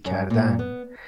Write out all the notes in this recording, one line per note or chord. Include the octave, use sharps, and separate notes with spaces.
F#2
A#2
B3